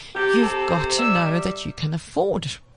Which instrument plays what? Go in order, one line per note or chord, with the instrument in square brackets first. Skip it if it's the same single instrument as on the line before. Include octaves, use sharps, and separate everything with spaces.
[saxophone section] C3 G4
C4 A4
C3 C5
G3 E5